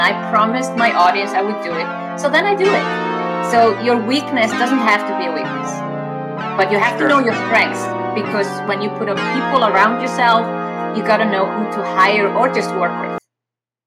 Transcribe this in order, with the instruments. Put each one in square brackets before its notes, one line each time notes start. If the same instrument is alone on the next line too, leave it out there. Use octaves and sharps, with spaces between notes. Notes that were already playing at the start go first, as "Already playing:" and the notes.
Already playing: [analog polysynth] F3 A3 C4
G#3 C4 E4 G4
F3 A3 C#4
F3 A#3 D#4 F#4 A4
A#2 G3 B3 D4 G4
G#3 C4 D#4
D3 F3 G#3 C4
D3 F#3 A3
A#2 G3 B3 D#4 F#4
C#3 F#3 B3 D4 G4
F3 A#3 D#4 G#4